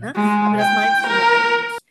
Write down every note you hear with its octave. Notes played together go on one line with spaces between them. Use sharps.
G#3
G5
A#4